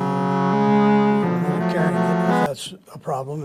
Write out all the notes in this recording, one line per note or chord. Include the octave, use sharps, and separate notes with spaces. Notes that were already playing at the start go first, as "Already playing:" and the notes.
Already playing: C#3 F#3
G#3
B2 D3 F3
D3 F#3
G#3
F#3 A3
F#3 A3
F#3 A3
G#3 B3